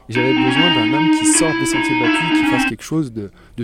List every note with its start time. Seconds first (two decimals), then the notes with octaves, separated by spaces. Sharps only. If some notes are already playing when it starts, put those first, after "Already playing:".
0.16 D#4
0.36 C4
0.47 C#4
0.56 D#4
1.35 E4
1.74 D#4
2.04 E4
2.14 D#4
2.32 D#4
2.43 C#4
2.53 C4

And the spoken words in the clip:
j'avais besoin d'un homme qui sorte des sentiers battus qui fasse quelque chose de, de